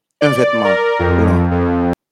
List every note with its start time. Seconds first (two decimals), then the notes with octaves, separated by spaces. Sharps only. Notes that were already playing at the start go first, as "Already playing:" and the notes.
0.21 D5
0.64 A#4
0.99 F2
1.51 F2